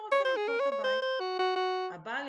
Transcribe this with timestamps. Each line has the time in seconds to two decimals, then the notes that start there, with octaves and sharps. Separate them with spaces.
0.12 C#5
0.25 C5
0.37 G#4
0.48 A#4
0.60 C#5
0.72 C#5
0.84 C5
1.02 C5
1.20 F#4
1.39 F#4
1.56 F#4